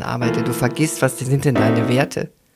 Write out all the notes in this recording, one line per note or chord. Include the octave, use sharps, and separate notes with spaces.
E3 A3 A#3 F4
C4 D4 D#4 F#4 A4 E5